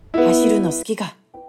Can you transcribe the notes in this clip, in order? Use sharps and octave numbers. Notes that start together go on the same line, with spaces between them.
B3 E4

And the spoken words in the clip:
哈西鲁诺斯基卡，